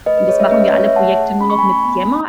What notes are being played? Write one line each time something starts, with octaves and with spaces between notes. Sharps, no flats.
A3 B4 D#5
B4
G#4 C#5
C#5 E5
C#4 B4 D#5
B4
A3 C#5
C#5 E5
A3 F#5 A5
G#4
C#4 B5
C#6
A3 G#5 B5
B3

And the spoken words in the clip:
und jetzt machen wir alle Projekte nur noch mit Yammer.